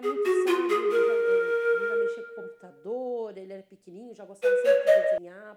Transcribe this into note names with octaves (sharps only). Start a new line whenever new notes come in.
G#4
F#4
F4
G#4
A#4
B4
C#5
D#5